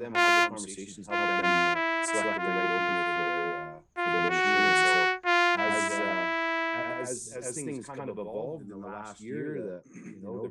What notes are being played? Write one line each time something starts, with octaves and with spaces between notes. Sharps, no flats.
F4
F4
F4
E4
E4
F4
F4
F#4
F4
E4
E4